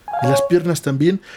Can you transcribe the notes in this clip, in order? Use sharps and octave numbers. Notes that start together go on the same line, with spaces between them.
G#5
F5
G#5
C#5